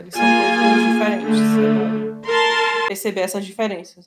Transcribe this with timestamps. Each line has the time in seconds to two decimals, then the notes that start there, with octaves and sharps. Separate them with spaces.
0.17 A#3 F4 G#4 G#5
1.22 D3 A3
2.28 A#4 A5 C6